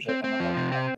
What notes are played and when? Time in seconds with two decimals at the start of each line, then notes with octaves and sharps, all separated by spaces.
0.09 C4
0.24 C4
0.40 F3
0.57 C3
0.72 C4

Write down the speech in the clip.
że to ma wady prawne.